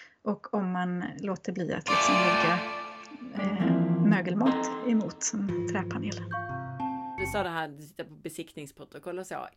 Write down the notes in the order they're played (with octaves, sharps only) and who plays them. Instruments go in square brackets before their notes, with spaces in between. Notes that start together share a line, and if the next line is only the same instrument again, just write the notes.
[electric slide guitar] A3 F4 [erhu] D5
[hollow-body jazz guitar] G2 G#3 D5
E3 F3 A#3 C4 E4
C4 D#4 A4 D#5 A#5 C6
[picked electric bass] G#2 E3 F3 [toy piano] F4 G4
[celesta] F5 C#6 G6
[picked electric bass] C3 [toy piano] G4 A#5
[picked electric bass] C4 [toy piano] A5
[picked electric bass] F#1 [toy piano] C#4 G4 [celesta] C#7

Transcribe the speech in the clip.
Och om man låter bli att liksom lägga eh, mögelmat emot som träpanel. Du sa det här, du tittar på besiktningsprotokoll och så.